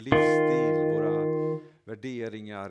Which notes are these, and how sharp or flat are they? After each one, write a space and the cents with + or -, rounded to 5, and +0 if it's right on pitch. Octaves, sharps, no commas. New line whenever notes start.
D#3 +0 F4 +0